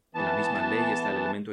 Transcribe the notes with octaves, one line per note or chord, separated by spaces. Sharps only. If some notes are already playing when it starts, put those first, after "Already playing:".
E3 B3 A5